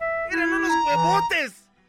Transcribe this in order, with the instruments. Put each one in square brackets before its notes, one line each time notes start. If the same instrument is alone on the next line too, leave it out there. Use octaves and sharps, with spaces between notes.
[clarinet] E5
E4
[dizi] A#5
[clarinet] E3